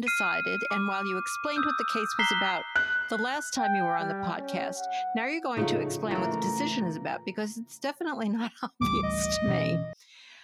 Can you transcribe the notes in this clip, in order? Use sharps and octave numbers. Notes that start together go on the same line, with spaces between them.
F6 C7 D#7
D6
D#6 E6 G6
A#5 F#6 B6 C7 G7
F#6
G5
G3
C#4
F#5
A2 C#3 F3 A3 D#4 F4
E3 A3 A#3 A#5
A1 D2 G3 D6
D#5
B2 E3 C#4